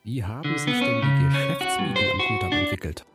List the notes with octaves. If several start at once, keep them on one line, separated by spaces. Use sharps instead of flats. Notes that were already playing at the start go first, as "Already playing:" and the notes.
D3
B3
C#4
C#3
C#4
F#4
G2
C5
F#4
D4